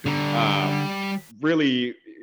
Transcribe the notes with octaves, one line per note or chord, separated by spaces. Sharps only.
D3 G3 A#5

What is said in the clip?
Mm-hmm. Um, really,